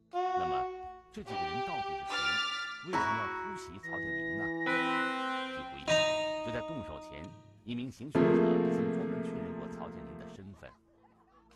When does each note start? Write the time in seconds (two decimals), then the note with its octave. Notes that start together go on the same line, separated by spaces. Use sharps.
0.15 F#4
1.29 G4
2.11 D6 F6 A6 B6
2.93 E4 F#4 A#5 C#6
3.83 E3 A#6
4.67 C4 B4
5.88 D#4 A#5
8.15 C3 F3 A3 A#3 F4 G#4